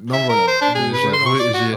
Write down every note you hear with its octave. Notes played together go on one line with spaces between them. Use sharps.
E5
A#4
C5
D4
G#4
B4
C6
C#6
D5
F#4